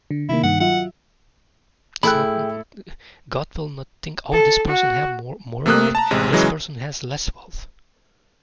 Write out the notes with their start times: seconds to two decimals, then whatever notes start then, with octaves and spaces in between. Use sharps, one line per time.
0.11 D3
0.29 C3 D#3 A#3 E4
0.43 G2 D#3 F#5
0.60 F#3 F4 E5 F#5
2.03 A2 E4 G#4 A4 G5 B5 F#6
4.32 A4
4.67 F#4
5.66 C3 A3 A#3 D#6 F#6
5.95 A5 A#5
6.11 A1 C3 G#3
6.32 C#3 E3 F#3 G#3